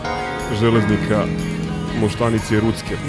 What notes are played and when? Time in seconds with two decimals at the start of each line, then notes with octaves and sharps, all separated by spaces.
0.04 G#4 B4 C5 F5 F#5 A#5
0.73 E3 G#3 D4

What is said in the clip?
železnika Moštanice i Rucke.